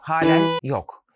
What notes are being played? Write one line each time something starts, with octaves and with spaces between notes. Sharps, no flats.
E3 B4